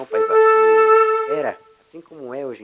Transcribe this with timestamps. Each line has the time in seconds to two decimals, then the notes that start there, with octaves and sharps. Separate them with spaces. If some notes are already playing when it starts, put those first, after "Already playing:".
0.11 A4
0.30 A4